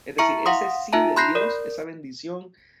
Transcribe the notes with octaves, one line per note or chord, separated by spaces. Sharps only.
E4 E5 A#5 C#6 C#7
F5 F#5 C6 D#6
D#4 F4 E5 A5 A#5
B5 C6 F#6 G6 A#6 C7
A#4 D5